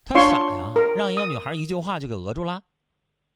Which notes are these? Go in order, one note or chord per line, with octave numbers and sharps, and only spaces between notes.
D4 F4 C#5 F5 C6 C#6
A#4
D#6